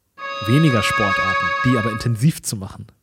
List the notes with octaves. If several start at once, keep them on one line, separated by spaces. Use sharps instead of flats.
C#5 D#6